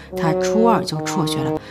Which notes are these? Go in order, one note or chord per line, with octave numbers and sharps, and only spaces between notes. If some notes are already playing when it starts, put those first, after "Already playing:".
F#3
D#3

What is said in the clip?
他初二就辍学了，